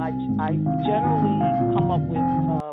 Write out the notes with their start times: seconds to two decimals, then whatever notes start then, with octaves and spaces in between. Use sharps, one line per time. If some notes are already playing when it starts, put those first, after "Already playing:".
Already playing: C2 G#5
0.10 C4
0.29 G#2
0.48 D#3
0.66 C2 F5
0.85 A#3 G#5
1.03 G#1 G#5
1.22 G#2
1.41 C2 F5
1.60 A#2
1.78 F1
1.96 F1
2.15 C4 G#5
2.34 D#3
2.40 G#5